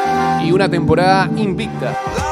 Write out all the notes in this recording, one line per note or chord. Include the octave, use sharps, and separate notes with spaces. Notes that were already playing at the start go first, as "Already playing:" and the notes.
E2
D3 A3 D4
E2
D3 A3 D4
D2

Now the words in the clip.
y una temporada invicta,